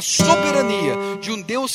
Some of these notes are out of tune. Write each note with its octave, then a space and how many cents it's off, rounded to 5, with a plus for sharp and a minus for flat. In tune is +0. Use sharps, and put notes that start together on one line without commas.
G3 +20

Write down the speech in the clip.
soberania, de um Deus